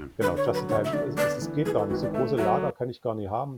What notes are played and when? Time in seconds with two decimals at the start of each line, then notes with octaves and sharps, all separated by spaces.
0.21 D3 B4
0.37 C#5
0.46 F#3
0.54 B4
0.69 D3 C#5
0.85 E5
0.93 D3 D5
1.18 B3 D5
1.42 E3
1.66 E3 G#4
1.79 A4
1.90 G#1 F#4
2.02 D5
2.14 A3 E5
2.38 F#3 E5